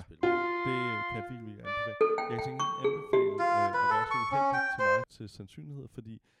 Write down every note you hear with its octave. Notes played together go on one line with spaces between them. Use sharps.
F4 C6
D5
A4
G5
G5
C#6
G#4
G4
F4
B4
A4
C#6
C#4
G5
C5